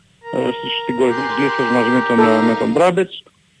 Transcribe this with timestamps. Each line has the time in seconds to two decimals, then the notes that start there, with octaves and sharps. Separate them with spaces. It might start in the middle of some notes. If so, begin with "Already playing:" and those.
0.23 A#4 A#5
1.11 G4 G#5 C6 F#6
2.18 D#4 A4 F5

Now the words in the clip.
ε, στην κορυφή της λίστας μαζί με τον, ε, με τον Μπράμπετς.